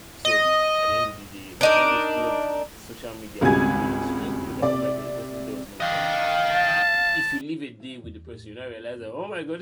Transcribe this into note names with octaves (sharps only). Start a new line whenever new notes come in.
D#5
D4 D#4 A#4
G#1 C#2 G3 F#4 G#5 G#6
C3 D5
D4 D#5 F5 G5
A5